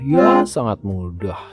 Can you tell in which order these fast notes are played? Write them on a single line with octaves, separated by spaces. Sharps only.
C4 F4 G#3